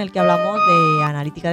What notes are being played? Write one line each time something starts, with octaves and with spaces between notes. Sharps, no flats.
D#5
D#6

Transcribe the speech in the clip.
el que hablamos de analítica